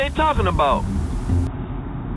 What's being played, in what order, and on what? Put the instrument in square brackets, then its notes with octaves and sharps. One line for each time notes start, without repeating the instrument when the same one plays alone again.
[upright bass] D2
D2
F2
D3
G#3
G2
D#2
E1
F2